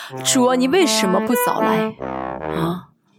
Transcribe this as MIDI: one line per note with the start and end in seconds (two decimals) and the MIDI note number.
0.10 0.42 48
0.48 0.73 53
0.78 1.28 57
1.29 1.52 71
1.57 1.86 57
1.99 2.35 36
2.40 2.65 39